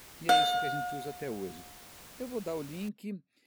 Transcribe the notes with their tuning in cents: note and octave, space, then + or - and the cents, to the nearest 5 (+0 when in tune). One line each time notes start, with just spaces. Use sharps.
F5 +45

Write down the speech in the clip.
e é isso que a gente usa até hoje. Eu vou dar o link